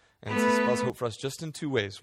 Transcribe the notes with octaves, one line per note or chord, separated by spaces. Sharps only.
A3 B3 A4 B4